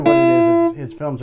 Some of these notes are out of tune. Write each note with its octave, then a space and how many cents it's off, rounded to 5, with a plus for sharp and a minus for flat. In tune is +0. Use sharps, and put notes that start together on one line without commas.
E4 +40